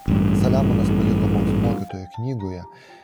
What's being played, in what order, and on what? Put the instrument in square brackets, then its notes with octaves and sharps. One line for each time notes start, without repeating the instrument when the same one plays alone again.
[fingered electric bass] A1 G2